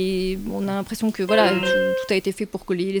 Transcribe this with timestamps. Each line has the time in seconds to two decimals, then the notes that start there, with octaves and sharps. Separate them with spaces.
1.29 C5
1.40 F4
1.52 F#3
1.63 C5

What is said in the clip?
et on a l'impression que voilà, tout, tout a été fait pour que les, les